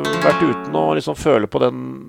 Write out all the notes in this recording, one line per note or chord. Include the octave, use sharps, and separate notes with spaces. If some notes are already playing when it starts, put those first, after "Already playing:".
A3
F3
C#4
F#3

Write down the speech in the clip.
vært uten å liksom føle på den,